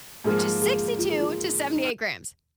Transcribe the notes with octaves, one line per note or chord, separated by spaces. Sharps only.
G#2 F3 A#3 G#4
G#4
F4
G#4
F4
D#4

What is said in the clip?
which is 62 to 78 grams.